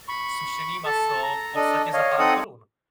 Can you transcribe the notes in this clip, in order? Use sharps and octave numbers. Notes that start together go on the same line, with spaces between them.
B5 C#6
A4 A5
A#5
D4 A4 D#5
C#5 D#5 F5
C4 D#4 A4 D#5 F#5 D#6